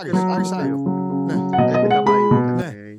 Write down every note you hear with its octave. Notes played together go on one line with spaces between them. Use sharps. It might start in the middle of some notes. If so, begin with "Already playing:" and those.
F#3
F#3
C#3
F#3
C#3
F#3
F#5
B2 D#5
D#5
G#3
F#5
G#3 B5
B2